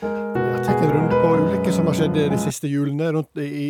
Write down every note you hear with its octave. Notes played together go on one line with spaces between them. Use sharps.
G#3 A#4
B2 F#4
B2 G#4
A#4
G#3
B4
F#2
F#2
F3
G#3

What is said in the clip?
ja, tar en runde på ulykker som har skjedd de siste julene rundt i,